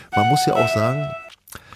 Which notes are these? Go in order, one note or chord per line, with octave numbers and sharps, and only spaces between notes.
F#5
E5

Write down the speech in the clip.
man muss ja auch sagen,